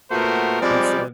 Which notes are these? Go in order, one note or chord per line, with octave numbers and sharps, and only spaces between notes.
A#2 A3 B3 F#4 A#4 C5
F3 G3 G#3 C4 D5